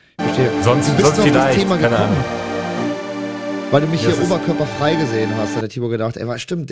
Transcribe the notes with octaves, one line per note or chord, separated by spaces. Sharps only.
G2 F3 A3 D4 G5
F5
G5
G2 F3 A#3 G5
D#5
D5
A#2 G3 D4 D5
A2 G3 D4 G5
A5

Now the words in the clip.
Ich verstehe. Hm. Sonst- Wie bist sonst du auf das Thema gekommen? Ahnung. Weil du mich Ja, hier oberkörperfrei gesehen hast, hat der Tibor gedacht, ey, war, stimmt,